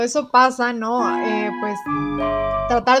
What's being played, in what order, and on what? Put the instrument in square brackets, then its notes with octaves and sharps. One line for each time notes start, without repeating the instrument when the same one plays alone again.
[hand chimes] B3 [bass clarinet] F4 [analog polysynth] G#5 B5
[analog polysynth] G1 D6 [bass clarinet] C#3 [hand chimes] D4
[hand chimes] C#5 E5 C6